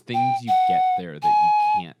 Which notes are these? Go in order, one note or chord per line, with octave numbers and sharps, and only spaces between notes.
G5
F#5
G#5